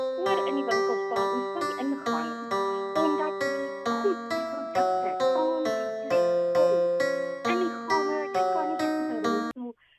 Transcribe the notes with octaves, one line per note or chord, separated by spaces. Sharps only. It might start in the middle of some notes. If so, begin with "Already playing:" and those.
Already playing: C4
G3
G4
G3
D4
A#3
G3
G3
C#4
A#3
E4
F#3
C4
A3
F3
F3
C#4
A#3
G4
F#3
D#4
A#3